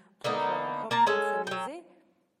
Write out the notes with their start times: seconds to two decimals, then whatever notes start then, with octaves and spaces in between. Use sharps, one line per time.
0.24 D3 A#3 B3 D#4
0.91 A#3 A5 A#5
1.07 G#3 C#4 A4
1.47 F#3 G5